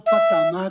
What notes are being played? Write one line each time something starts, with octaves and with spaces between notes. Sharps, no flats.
E5